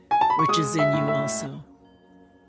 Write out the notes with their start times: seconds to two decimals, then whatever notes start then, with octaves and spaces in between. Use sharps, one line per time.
0.11 G#5
0.21 A5
0.30 B5
0.39 C#6
0.48 G#3 D#6
0.79 E5
0.93 A2
1.08 E5